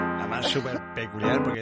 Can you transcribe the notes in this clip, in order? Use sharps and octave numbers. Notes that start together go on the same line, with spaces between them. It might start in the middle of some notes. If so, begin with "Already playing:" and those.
Already playing: F2 F3 G#3
F2 D3 G#3 B3 B4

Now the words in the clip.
además súper peculiar porque